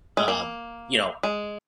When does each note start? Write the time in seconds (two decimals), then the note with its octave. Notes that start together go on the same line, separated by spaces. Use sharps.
0.17 G#3
0.28 A#3
1.23 G#3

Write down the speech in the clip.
um, you know,